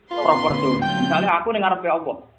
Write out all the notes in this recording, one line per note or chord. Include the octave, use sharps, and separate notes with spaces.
B3 F4 B4 C6
D3 A3 C#4
F#3 F4 G5 G6